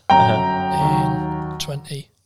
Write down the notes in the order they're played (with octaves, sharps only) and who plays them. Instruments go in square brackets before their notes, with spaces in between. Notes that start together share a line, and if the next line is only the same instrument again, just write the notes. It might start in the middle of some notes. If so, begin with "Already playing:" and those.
[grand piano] G1 F#2 F#3 G5 A#5
D#2 D#3 F#3